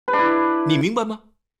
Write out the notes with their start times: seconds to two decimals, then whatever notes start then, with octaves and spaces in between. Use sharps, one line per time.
0.08 B4
0.13 D4
0.19 E4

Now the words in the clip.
你明白吗？